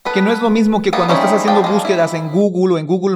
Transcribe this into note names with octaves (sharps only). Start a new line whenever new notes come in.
B3 A4 B4
A#3 B3 D#4 A4
G3 C4 C#4 D#4 E4
F3 D4 F4 G5
G#3 A#3
E4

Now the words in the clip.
Que no es lo mismo que cuando estás haciendo búsquedas en Google o en Google